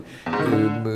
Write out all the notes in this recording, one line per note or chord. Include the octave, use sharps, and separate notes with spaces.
E2
G#2
D#3
C3
D3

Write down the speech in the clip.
y,